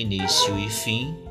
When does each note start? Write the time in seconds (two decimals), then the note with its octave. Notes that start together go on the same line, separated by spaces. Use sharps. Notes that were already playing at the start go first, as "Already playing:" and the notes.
0.19 G4
0.25 A#4
0.31 D#4
0.37 B4
0.43 A3